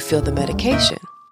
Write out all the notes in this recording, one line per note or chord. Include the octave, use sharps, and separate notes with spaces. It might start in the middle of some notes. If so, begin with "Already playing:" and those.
A2
D2
F3 F#3 C4
A1 D2 G3 G#3
D#2 A2 C3 A#3 D#5 E5 G5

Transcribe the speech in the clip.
feel the medication.